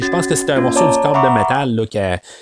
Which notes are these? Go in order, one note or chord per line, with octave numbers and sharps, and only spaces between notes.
C#4 F#4 A6
A#3 C#4 F4
C#5 D5 A5 A#5 D6
E5 F#5 A#5 B5 C#6 D6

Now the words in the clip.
Je pense que c'était un morceau du câble de métal là, qu'a-